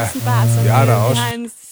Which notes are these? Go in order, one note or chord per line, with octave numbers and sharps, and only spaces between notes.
A#2